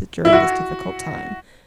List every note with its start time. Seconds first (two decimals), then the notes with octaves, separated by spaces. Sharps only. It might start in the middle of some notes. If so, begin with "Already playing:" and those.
0.25 E4
0.33 F#4